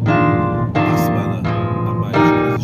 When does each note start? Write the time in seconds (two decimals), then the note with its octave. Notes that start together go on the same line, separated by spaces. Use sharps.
0.06 D#3 G#3 D4 F4
0.75 C3 D#3 A#3 D4 F4
1.44 G2 F3 G#3
2.13 A#2 G3 A#3 D#4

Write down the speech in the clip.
para a semana há mais coisas